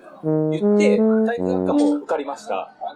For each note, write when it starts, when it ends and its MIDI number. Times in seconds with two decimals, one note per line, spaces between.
0.25 0.55 51
0.61 0.96 56
0.97 1.26 57
1.39 1.69 42
1.72 1.97 62